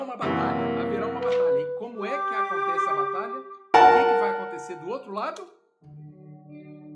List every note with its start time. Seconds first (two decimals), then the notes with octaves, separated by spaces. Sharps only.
0.22 F#2 C3 E3 A#3
1.20 B4
1.97 G4 D6
3.74 A#4 F#5 A5